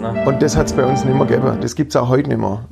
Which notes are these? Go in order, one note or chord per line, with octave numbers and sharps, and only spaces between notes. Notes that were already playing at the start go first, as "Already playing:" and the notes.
Already playing: A2 G3 A#3 D4
E5
G5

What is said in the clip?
Ne? Und das hat es bei uns nicht mehr gegeben. Das gibt es auch heute nicht mehr.